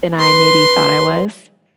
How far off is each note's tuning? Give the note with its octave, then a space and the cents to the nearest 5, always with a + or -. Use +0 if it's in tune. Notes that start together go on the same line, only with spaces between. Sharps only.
B4 +0 C6 +0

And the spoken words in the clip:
than I maybe thought I was.